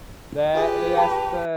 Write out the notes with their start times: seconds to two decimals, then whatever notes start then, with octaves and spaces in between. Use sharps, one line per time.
0.55 F4 G4 G#4 B4
0.97 G5 A5 B5